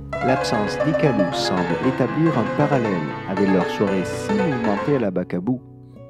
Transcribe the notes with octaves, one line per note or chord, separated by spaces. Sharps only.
E5
F5
D4 G#5
C5
B4
B2 G#4
B4
C4 D5
D5
C3 G#5
D5
F1 F4
G#4
E2 A4
B4
F2 C5
E3
C5
B2 B4
C5
G#3 C5
B4
A3 A4
A2
D4 A4
G#4
B2 A4
D4 B4
B2
A4
B3 B4
G#4
G#2 A4
C5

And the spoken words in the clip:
l'absence d'Ikalu semble établir un parallèle avec leur soirée si mouvementée à la Bacabou.